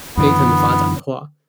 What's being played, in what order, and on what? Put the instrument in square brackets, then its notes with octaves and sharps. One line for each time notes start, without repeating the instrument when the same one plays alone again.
[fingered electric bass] F#2 D3 E3 [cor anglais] B3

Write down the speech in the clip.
Atom 的发展的话，